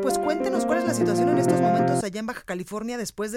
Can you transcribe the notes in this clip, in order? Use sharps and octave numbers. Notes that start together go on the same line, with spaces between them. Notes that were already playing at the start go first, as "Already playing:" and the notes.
Already playing: G3
F4
F5
C4
A#3
C5
A#2
F3
F4
C3
F3
F4
C3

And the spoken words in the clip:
Pues cuéntenos cuál es la situación en estos momentos allá en Baja California después de